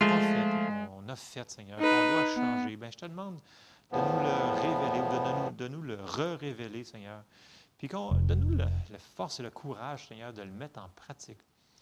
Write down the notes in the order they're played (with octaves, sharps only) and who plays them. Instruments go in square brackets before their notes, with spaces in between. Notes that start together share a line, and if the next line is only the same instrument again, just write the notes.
[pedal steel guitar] F3 A3 F4 [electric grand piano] G#3
[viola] D#4 B4
B3
[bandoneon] E2 A2 F3 B3
[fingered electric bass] F1